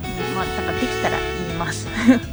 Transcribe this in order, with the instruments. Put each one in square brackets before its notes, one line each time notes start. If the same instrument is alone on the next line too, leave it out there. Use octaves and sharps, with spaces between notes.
[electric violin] F#4 A4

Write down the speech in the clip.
まあ、なんかできたら言います。